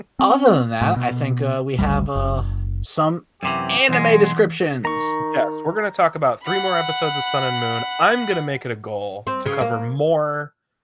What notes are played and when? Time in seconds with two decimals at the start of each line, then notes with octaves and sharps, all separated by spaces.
0.19 C4
0.81 A2
0.96 B2
1.79 G#1 D2 G3
2.15 F#1
3.43 F#2 C3 E3 F#4 G4 C5
3.89 B1 E3 G#3 F#5 C6
4.85 D#3 A#5 C#6
6.44 F#5 B5
9.27 C4
9.46 C#3
9.61 A#3